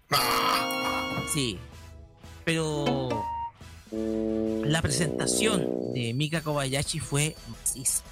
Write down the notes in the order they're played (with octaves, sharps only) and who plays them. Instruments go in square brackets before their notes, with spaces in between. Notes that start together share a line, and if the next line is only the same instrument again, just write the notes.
[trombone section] D#3 A#3 [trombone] C4 [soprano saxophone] C#6 [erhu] F6
[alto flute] E4
[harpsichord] B3 A4 F#5
[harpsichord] D4 [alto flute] A#5
[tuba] A2
B1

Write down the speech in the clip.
Sí. Pero la presentación de Mika Kobayashi fue maciza.